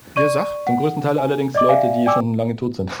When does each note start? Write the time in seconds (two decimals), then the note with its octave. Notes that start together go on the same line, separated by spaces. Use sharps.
0.16 D5 C#6 D#7
0.67 F#5
1.18 G#5
1.55 D5 D#5 D6
1.69 D5 E5 F5 G#5
2.06 D5 G5 G#5 D6 E6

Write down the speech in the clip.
Ja, sag. Zum größten Teil allerdings Leute, die schon lange tot sind.